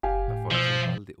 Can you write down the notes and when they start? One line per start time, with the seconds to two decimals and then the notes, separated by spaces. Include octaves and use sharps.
0.03 F#1 G4 F5 G#5
0.28 A2
0.51 B2 F3 C5 E6